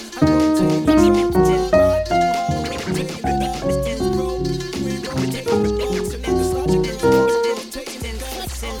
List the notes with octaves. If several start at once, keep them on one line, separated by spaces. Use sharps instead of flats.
D#2 D#4
D#3 F#3
D#4
G#2 F4
D#3 F#3 F#4
F#2 D#5
F3 F5
D#2
D#3 F#3
C#2 F#5
C#3 F#3 C#5
C#2 F#4
C#3 F3
C#2
C3 F#3
A#4
G#2 G#4
F#3
F2 F#4
D#3 F#3
C2 A#4